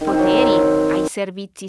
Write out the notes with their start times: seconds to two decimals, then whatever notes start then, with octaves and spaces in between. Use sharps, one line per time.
0.01 D#3
0.07 C4
0.13 D#3
0.19 F#3